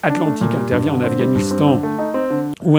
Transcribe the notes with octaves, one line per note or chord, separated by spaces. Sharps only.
D4
A3
A#2
G3
G2
D3
C4
G3
G2
C4
D3
A3
D#4
C4
D3